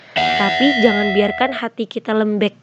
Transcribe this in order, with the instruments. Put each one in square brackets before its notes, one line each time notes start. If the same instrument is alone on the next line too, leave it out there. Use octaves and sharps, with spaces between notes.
[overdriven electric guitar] E5 F#5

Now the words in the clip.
Tapi jangan biarkan hati kita lembek